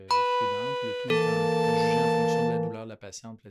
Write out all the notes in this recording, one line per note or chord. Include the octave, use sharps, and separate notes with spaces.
B4 B5
E3 A#3 A4 A5